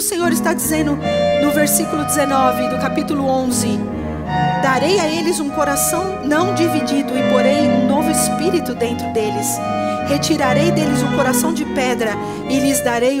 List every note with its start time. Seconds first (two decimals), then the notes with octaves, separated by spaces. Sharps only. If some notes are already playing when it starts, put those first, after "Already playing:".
0.19 B2 G#3 B3
0.60 D#2 D#3 A#3
1.01 F2 F3 A#3 D5 F5
1.42 D2 D3 F3 G#3
1.82 F#2 D3 F3 A#3 D#5 F#5
2.23 F#2 D#3 G#3 B3
2.64 F2 F3 G#3 B3
3.05 F2 F3 A#3
3.45 G#2 F3 G#3 B3
3.86 D#2 D#3 A#3
4.27 D2 D3 F3 A#3 F#5 A#5
4.67 G#2 D#3 A#3 G#5 B5
5.08 B2 G#3 B3
5.49 D#2 D#3 F#3 A#3 D#5 F#5
5.90 F2 F3 G#3
6.31 A#2 F#3 B3 D#5 F#5
6.72 B2 A#3
7.12 B2 G#3 B3 D5 F5
7.53 G#2 F3 G#3 B3
7.94 D#2 D#3 G#3 B3 D#5 F#5
8.35 F2 F3 B3
8.76 F#2 F3 B3 F5 G#5
9.16 A#2 F#3 B3 F5 G#5
9.57 G#2 F#3 A#3 D#5 F#5
9.98 F2 D3 F#3 A#3
10.38 F2 D3 G#3 D5 F5
10.79 D2 D3 G#3 B3 G#4 B4
11.21 B2 G#3 B3
11.61 D2 D3 G#3 B3 F#4 A#4
12.01 G#2 D#3 F#3 F4 G#4
12.42 F2 D3 F#3 A#3 D5 F5